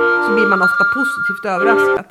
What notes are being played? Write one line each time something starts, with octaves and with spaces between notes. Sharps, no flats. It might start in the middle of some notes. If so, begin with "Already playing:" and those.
Already playing: D4 F4 A#4 D6 F6
D4 G4 C5 D6 F6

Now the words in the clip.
så blir man ofta positivt överraskad.